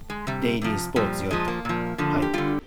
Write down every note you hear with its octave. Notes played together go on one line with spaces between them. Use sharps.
G#3
C3 G3
C3 F3
A#2 F3 G3
A#2 F3 G#3
A#3
A#2 F3
D3 F3
G4
D3 G3 F4